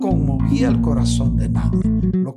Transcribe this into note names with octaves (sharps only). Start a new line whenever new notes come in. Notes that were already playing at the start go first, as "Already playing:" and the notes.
Already playing: C4
A1
A1
C#4
C4
A#1 A#3
A#1
A1
A1
F#3
A1 A3
F#3
F#3